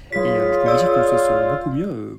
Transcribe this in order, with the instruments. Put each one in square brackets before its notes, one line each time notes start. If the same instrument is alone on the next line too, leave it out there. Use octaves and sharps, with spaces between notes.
[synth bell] F#3 B6 [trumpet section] F4 [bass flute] G#4 [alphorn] C#5
[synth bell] D5 E6